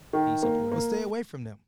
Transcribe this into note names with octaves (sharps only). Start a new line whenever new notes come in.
D#3
A#3
A#3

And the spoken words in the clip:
be supporting. Well, stay away from them.